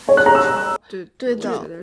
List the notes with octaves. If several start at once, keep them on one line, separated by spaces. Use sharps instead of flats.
C#5
F#6
A#5
E6